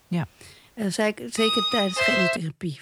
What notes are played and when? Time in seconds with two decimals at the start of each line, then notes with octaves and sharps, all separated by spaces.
1.38 D#6
1.97 C5 E5